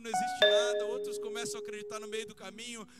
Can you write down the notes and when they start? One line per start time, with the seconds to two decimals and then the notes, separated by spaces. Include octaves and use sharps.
0.14 F#5
0.42 G#4 D#5